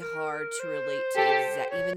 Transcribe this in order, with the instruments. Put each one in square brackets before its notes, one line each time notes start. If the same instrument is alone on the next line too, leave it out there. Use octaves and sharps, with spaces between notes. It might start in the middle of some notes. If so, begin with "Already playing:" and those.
Already playing: [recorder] A#4
C5
[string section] G4 A4
[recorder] C#5